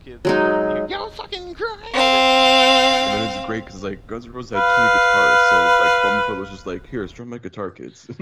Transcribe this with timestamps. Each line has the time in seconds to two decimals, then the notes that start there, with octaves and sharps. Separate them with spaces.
0.25 F#3 G#3 D#4
1.94 C4 F5
4.55 B4 F5